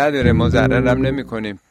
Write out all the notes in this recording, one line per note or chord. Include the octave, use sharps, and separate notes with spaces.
F1 E2 A2
B1 C3